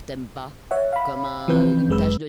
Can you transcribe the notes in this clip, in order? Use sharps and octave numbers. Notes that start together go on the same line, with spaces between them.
C#5 E5 F#5
F5 B5
E3 F3 C4 B4 G6
G1 F#2 G#3 B4 E6